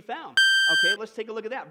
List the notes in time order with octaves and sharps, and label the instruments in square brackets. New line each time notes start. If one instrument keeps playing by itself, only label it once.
[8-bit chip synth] G6